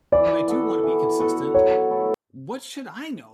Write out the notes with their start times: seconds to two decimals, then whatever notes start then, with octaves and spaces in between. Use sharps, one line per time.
0.12 E3 D5
0.48 B3 F#4 A4
0.83 E3
1.19 B3 F#4 A4
1.54 F#3 C#5
1.90 A3 E4 A4